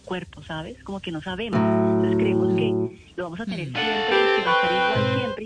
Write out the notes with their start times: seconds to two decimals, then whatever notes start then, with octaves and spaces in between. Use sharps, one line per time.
1.53 A2 F#3
3.76 D4 F4 A4 F#5
4.11 C4 G4 B4
4.46 B4 G5 B5 C#6 F#6
4.95 G#2 B2 C5